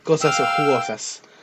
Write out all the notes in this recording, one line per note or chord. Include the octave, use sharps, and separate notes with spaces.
F5 G5 E6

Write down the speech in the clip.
cosas jugosas.